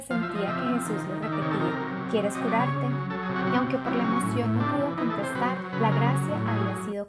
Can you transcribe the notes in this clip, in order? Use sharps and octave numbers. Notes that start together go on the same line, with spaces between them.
F3 F5
E5
F3
D#5
C3 E5
F3
D#3
D#3
D#3 E5
D5
C3 C#5
A4
C3 A#4
F#3
C3
C3
F#3 D#5
D5
C#3
C#5
C#3
F#3
F#3 A4
G#4
C3
F#4
C3 F#4
C3
F#3 E4
F#3 C#4
A2
A2
C3 D4
E3
E3 D#4
A4
C3
C5
F#3 B4
C5
F#3
C#3 B4
F#3 A#4
F#3
A2
F#3 G#4
F#3